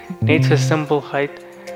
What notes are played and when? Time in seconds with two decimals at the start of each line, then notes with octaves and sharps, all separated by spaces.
0.22 A2
0.30 C4
0.38 C3